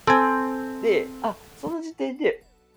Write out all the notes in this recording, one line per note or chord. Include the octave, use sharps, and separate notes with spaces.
C4 A4 G#5